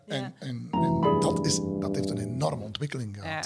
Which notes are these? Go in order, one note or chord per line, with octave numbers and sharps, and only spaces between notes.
F1 F#2 E3 A#5
G2 G#4 D5 B5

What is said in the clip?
en, en, en dat, is, dat heeft een enorme ontwikkeling gehad.